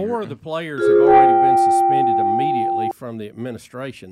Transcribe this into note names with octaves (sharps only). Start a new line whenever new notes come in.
F4 G#4 C5
F4 G5